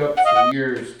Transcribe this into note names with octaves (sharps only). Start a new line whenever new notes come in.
F#5
D#5 F5
F#5